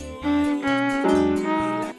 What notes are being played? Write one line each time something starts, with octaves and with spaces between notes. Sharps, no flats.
D4
C#4
F#3 G#3 D4
D#4